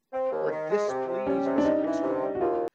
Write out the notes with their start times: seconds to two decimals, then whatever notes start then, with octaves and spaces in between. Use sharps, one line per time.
0.13 C4
0.31 D#2
0.50 D#3
0.70 G#3
0.88 C3
1.08 C3
1.27 G3 C#4
1.45 C3
1.58 D4
1.64 G3 D#4
1.84 E3
2.03 C3
2.21 G3
2.35 F#4
2.40 D#2 F4